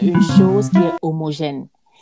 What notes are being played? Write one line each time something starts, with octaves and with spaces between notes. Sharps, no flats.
E3
A2 C#3 C4 C#4
C3
E4 F4